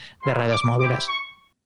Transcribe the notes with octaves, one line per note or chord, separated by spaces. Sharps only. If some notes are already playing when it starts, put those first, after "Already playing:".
G3 A#3 C#4 E4 C6
D6
C4 E4 G4 D6
C#6